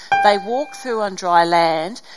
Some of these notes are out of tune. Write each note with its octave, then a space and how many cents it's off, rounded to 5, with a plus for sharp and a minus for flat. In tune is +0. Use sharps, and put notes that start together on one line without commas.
G5 +20